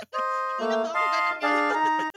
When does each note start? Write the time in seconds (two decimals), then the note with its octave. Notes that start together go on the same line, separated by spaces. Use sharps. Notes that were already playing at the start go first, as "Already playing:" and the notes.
0.14 C5 D#5
0.60 A3 A#3
0.94 D#5 F5 A5 C6
1.43 D4 G#4 D5 F5
1.74 D#4 A#5